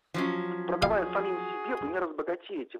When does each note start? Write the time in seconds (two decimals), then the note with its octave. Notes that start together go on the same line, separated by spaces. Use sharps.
0.14 F3 F#3 C#4
0.82 F#4 G#4 F5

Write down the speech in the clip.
Вы, продавая самим себе, вы не разбогатеете.